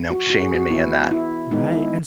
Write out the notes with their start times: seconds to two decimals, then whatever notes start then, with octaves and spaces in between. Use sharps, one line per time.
0.10 F#4
0.30 F#4
0.42 G#4
0.54 F#4
0.71 E3 B3 E4
1.11 E4
1.51 D#3 G#3 B3 D#4
1.72 E4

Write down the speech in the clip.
know shaming me in that. Right. And